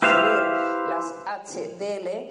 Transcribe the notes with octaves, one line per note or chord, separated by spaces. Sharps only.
E4 G4 B4 C5 E5 F5